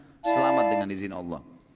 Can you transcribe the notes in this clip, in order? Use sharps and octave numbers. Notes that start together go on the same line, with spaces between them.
E4 D5 F5 A5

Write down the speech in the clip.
selamat dengan izin Allah.